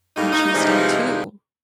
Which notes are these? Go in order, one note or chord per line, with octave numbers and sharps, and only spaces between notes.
A2 G3 A#3 D#4
D#4
C3 E3 F3 G3 G#3 D#4